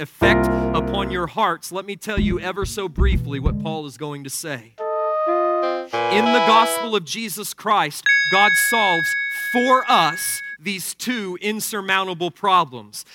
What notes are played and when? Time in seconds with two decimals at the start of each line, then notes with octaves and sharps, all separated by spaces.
0.21 C2 A#3 F4 A#4 A#6
2.17 D3 G#3
2.30 E4
2.62 A#3
2.98 B1 A2
3.12 B2 E3
3.46 D3 G#3
4.80 A4 D#5
5.28 F4
5.63 C4
5.93 A#2 B4 G#5
6.25 E4
8.06 G#6 C#7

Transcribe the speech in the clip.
effect upon your hearts, let me tell you ever so briefly what Paul is going to say. In the gospel of Jesus Christ, God solves for us these two insurmountable problems.